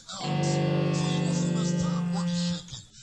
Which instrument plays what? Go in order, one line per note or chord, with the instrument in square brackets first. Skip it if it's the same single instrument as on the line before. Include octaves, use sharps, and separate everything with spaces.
[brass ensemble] G1 D3 [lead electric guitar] F3 F#5